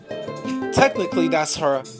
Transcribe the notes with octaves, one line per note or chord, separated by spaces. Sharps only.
D#5
C5
C4
G4
D#5
C5
C4